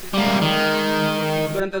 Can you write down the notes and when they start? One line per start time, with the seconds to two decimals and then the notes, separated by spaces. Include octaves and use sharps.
0.13 G3 G#3 A#3
0.42 D#3